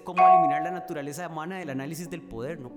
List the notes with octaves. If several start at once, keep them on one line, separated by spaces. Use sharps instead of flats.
E5 F#5 C#6 D#7